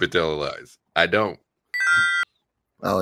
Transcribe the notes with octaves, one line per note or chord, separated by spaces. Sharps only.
B6
G6
F6